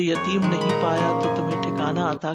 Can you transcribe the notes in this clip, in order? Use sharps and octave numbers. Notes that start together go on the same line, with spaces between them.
F2 C#5
D#3 G#3
B5
A#2 A#5
F3 A#3 C#4
F#2 G#5
C#3 F#3
F2